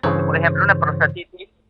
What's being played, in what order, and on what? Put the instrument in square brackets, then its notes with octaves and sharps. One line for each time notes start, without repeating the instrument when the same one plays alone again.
[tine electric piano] G2 C#3 E3 C5 C#5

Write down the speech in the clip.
Porque, por ejemplo, una prostatitis